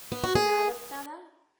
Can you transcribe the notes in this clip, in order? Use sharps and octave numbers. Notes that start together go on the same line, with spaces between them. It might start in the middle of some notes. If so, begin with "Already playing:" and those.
B3
F#4
G#4